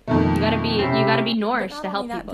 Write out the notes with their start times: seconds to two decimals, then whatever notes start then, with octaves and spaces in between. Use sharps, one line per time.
0.07 F2 B2 D#3 A3
0.79 C3 C4 C#4 E4